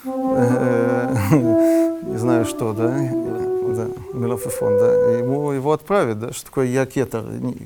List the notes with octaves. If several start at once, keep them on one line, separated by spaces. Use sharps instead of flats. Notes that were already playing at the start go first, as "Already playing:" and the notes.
C4
C4
B3
D4
C4
E4
F#4
E4
D4
D4
E4
E4
E4
F#4
G4
B4
C5
B4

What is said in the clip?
э, не знаю что, да, Мелафофон. да, да, ему его отправят, да, что такое я кетер.